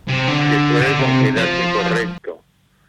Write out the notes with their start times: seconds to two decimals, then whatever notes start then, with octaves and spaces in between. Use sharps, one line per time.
0.08 C3
0.27 D3
0.81 D3
0.99 C3
1.37 F3